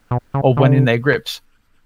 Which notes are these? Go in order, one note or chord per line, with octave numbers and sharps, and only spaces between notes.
B2
C#3
D3